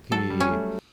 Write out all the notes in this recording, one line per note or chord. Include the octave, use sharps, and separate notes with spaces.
F#3 A4
G3
C#4
A3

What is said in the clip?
que